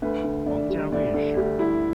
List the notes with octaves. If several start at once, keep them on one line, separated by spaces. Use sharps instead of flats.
D2 B4
D3
D2 D5
G3
D2 D5
D3 A4
D2 G4
G3 E4